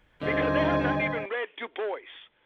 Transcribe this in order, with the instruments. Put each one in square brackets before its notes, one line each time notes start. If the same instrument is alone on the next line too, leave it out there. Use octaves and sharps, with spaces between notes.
[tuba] D#1 [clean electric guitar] D3 [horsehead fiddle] C5 G#5 [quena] D#5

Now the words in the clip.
because they have not even read Du Bois.